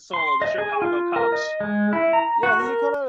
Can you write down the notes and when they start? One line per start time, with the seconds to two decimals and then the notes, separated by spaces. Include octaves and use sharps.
0.14 C6
0.42 D#5
0.58 G#4
0.82 F4
1.16 A#4
1.32 D#5
1.61 G#3
1.93 E4
2.13 A#5
2.43 F#4
2.60 A#4